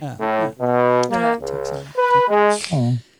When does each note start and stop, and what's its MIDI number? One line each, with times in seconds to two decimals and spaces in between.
0.19 0.45 45
0.59 1.03 47
1.09 1.33 58
1.39 1.78 37
1.97 2.28 71
2.28 2.49 56